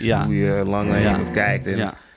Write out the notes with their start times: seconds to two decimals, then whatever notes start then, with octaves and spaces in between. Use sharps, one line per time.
0.11 D3
0.79 D#2 D3 F3 B3
1.47 C3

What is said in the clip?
Ja. hoe je lang naar Ja. iemand kijkt. En Ja.